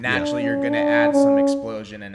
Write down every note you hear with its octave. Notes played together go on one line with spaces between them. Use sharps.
D4
C#4
D4
C#4